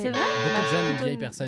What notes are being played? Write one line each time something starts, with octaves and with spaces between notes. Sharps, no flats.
A4 C#5